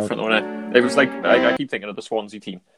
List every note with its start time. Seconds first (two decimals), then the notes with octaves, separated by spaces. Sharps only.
0.27 F#3 A3 D4
0.76 G3 A#3 C#4
1.25 G3 C4 E4